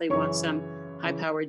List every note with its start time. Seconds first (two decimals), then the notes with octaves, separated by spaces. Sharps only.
0.10 F#2 C#3 E3 C#5 C#6
1.05 C#3 E3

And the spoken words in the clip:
they want some high powered